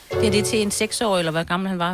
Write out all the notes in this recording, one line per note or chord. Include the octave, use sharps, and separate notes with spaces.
F#2 B2 F#4 A4 C#5 C7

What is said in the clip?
Det er det til en seksårig, eller hvad gammel han var.